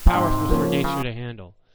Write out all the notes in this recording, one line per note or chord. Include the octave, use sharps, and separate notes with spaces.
A#2
G#2 C3
F3 A#3 C#4
C#3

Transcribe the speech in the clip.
powerful for nature to handle.